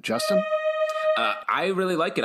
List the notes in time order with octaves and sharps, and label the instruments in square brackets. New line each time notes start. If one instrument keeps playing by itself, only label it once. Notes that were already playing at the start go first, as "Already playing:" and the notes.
[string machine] D#5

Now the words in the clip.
Justin? Uh, I really like it.